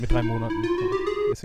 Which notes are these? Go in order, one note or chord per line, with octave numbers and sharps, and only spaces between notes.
E4
D#4
E4
F4
F#4
G4
G#4